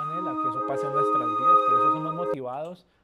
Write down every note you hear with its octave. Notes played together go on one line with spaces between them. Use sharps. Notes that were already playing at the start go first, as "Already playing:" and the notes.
Already playing: D#6
D#4
G#4 C5
D#4 D#6
G#4 C5
D#4
G#4 C5